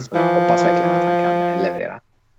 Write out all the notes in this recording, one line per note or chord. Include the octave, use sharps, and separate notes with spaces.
E3 F3
E3
E3
E3